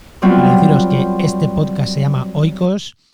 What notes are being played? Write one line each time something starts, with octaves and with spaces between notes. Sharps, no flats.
F#3 G3 B3 C4 F4 F#4